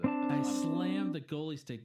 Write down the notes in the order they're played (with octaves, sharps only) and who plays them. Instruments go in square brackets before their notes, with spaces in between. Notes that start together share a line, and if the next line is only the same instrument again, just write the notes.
[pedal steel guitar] C4 D4 A5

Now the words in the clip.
that I honestly. slammed the goalie stick